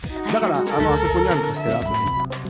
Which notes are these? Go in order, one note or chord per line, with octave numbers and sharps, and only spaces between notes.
D#4 F#4
A4 A#4
E5
B5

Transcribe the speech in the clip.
な。だからあのあそこにあるカステラ後で